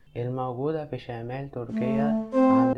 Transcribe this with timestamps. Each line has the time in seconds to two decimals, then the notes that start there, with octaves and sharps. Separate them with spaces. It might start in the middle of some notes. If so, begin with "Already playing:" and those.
1.71 A3
2.34 C4 C5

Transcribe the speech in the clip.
الموجودة في شمال تركيا عند